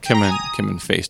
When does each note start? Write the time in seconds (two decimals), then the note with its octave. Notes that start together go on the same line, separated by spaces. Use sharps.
0.05 G5
0.14 A#5
0.22 G#5
0.31 D#6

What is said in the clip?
kan man, kan man fase